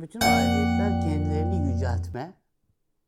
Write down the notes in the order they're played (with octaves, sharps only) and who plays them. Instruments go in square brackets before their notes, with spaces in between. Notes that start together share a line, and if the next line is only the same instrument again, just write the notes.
[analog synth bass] F2 [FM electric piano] A#3 D5 G5 [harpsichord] F#5